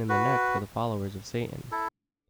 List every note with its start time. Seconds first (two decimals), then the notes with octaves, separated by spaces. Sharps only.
0.09 F#4 B4
1.71 E4 A4